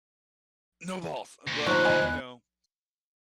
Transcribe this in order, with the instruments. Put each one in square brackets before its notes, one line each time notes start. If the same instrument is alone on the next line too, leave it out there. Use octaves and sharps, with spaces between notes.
[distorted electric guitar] D2 A#2
[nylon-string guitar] F3 A#3 D#4 [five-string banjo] C#5 A#5 [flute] F#6
[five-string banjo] D#5 G#5 B5
[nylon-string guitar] E2